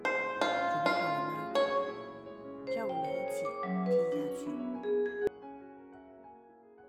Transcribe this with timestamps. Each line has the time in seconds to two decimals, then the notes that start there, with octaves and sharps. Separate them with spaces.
0.05 C5
0.41 F4
0.86 F4
1.55 C#5
2.67 C5
2.89 G5
3.05 C#5
3.28 C#5
3.45 D6
3.63 F#3
3.86 B4
4.12 D4
4.47 B3
4.83 G#4
5.06 G#4